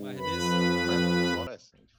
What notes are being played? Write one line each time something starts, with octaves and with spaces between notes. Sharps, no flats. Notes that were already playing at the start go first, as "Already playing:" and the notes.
F2 B4 B5